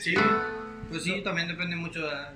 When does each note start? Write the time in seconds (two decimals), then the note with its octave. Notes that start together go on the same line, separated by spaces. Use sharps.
0.16 A3 B3